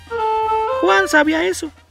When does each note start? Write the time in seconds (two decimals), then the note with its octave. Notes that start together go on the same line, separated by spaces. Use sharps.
0.11 A#4
0.18 A4
0.48 A4
0.68 C5
0.88 D5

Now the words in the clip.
Juan sabía eso